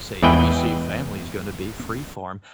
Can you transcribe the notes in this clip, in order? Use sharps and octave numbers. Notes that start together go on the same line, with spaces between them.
E2 E3 G#3 G#4 B4 G5